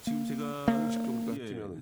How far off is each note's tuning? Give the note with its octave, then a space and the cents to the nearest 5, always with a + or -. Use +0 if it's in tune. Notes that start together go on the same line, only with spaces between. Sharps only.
A#3 -15
A#3 -25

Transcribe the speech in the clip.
지금 제가 비공식적으로 따지면은.